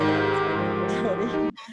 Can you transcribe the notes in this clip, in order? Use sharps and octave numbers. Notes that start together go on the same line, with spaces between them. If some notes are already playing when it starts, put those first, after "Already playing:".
Already playing: G#2 D#3 G4 A#4
G#2 F3
D#4 G4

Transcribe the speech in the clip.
as unexplained infertility.